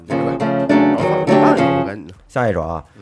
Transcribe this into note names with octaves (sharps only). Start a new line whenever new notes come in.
D#2 C#3 F3
C#3 F3 A3 C#4
E2 C#3 F#3 A3 D4
E2 C3 D#3 F#3
D3 F#3 A3 D4 G4
C#3 F3